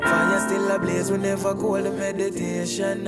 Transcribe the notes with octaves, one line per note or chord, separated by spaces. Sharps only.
A3 C4 E4 A#4